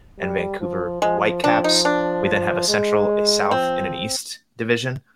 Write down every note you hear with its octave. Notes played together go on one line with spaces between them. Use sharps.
G3
F3
F3 G#3
F3 D4
D#4
D4
G#3
F3 C4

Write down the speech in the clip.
and Vancouver Whitecaps. We then have a Central, a South, and an East division.